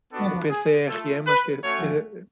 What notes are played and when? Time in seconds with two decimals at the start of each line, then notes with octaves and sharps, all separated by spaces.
0.12 B3 D4 F#4 A4
0.50 G#4
0.88 A3 F4 A4
1.26 B4
1.63 A3 C#4 F#4 C#5